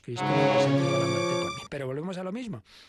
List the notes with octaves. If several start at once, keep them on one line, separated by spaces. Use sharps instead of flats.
G#2 C#3 E3 F#3 C#4
F3 C#5 D6